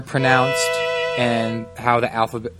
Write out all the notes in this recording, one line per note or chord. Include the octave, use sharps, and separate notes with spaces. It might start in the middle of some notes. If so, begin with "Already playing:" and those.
B4 E5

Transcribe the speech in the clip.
pronounced and how the alphabet